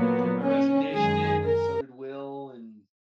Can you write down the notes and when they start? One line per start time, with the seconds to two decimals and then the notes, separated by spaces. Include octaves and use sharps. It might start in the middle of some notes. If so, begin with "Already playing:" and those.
Already playing: A#2 F#3 A#3 B3
0.43 C#4
0.93 F#2 D#3 G#3 G#4
1.44 A#4